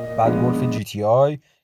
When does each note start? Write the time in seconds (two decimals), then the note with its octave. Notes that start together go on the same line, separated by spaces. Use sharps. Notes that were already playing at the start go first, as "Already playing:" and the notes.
Already playing: A#2 D#5
0.24 F3 G#3 B3 D4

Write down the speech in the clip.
بعد گلف GTI